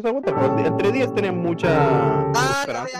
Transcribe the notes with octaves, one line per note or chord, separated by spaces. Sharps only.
G4
A#1 A2 G3 C#4 A4
D2 C#3 F3 A#4
A4
G4
A4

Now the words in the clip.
the fuck. El, el 3DS tenía mucha Ah, la esperanza.